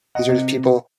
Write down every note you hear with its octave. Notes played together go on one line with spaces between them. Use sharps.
D#5 F#5
C3